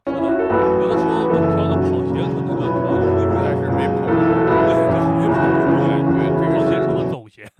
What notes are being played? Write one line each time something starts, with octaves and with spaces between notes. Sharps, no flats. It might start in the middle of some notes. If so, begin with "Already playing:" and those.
C#4
E4
F#4
A4
A1 A2 F#3 F#4 B4
A1 A2 E3
B4
F#1 E2 C#3 E3 E4 A4
B1 B2 F#3 C#4 F#4
E1 E2 C#3 F#3
B1 B2 F#3 C#4
B3 E4
C#4
F#1 E2 B2 F#3 C#4 F#4
E4 A4
C#2 B2 F#3
C#2 B2 F#3
B1 A2 E3 E4 A4
A4
F#4
C#2 B2 F#3 B3 E4
A1 A2 E3 C#4
E2 C#3 F#3 E4
F#4
B3 E4
C#2 C#3 E3 C#4
C#4
E2 C#3 E3 F#4
E4
C#4
B3 E4
C#2 C#3 F#3 E4 A4
C#4 F#4
E2 B2 F#3